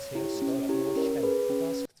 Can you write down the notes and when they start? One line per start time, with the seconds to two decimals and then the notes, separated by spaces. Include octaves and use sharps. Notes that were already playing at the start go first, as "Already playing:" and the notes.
Already playing: C#5
0.15 E4 G4
0.42 C#4
0.69 E4 G4
0.96 C#4 A#4
1.23 G#4 B4
1.50 C#4